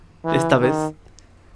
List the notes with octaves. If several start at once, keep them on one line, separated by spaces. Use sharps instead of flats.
E3
D#3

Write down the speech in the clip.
esta vez.